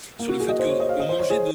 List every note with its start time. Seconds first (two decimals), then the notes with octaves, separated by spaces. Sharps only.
0.19 A#3
0.29 F#4
0.40 G#4
0.49 D#5
0.59 C5
0.69 C#5
0.80 D#5
0.89 F5
1.00 D#5
1.09 C5
1.19 C#5
1.30 G#4